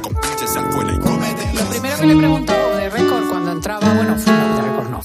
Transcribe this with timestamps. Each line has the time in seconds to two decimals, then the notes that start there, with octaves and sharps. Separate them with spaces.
0.16 A4
0.49 F#1
1.05 E3 F#3 A#3 C#4
1.60 G2 F#3 G3 C4
1.98 D#3 D#4
2.49 G4 D#5 E5 F#5
2.97 D4 F#4 F#5
3.81 G#2 G#3 A3
4.26 A3 F#4 G#4 E5 F5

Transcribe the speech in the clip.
compinches sal fuera y cómete Lo primero que le he preguntado de récord cuando entraba, bueno, no, de récord no,